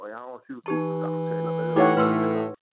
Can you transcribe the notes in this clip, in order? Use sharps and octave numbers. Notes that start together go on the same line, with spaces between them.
E3 D#4 G4 A5
A2 D#4 E4 G4 C#5 F#5 D6
A2 B4 C6 E6